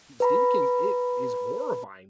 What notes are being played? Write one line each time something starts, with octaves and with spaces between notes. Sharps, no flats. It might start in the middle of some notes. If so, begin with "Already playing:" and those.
B4 A#5 B5